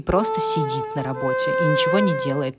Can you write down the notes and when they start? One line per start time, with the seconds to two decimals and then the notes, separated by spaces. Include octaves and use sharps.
0.12 A4
1.18 C5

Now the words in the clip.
просто сидит на работе и ничего не делает,